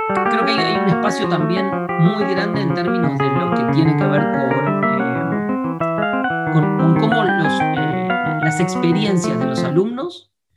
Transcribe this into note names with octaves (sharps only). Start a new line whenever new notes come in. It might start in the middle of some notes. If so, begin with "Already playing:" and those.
Already playing: A4
G3
F#4
A#3 G4
C#4
E3 F#4
G3
A#3
C#4
F3
A3
C#4
F3
F3 G4
A3
C#4
F3
C#3
F3
A#3
C#3
C#3 G#4
F3
A#3
C#3
D3
G3
A#3
C#4
D3 A#4
G3 E5
A#3 E5
C#4 F#5
E3
G#3
C4
E3
E3 E5
G#3 F5
C4
F#5
E3
D#3
G3
C4
D#3
D#3 F#5
G3 G5
C4 G#5
D#3 G5
D#3 F#5
F#3
B3 F5
D#3
D#3 F#5
F#3
B3
D#3
F3
A3
C4
F3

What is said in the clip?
creo que hay, un espacio también muy grande en términos de lo que tiene que ver con, eh, con, cómo los, las experiencias de los alumnos